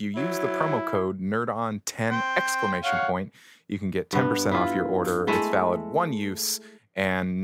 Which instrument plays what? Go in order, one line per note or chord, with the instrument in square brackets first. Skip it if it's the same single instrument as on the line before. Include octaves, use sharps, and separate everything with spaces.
[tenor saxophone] F#3 [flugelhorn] E4
[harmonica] G5 C6
C#5 F5 F#5
[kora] G2 B3
E4 F4
G#3 A3 E4 A4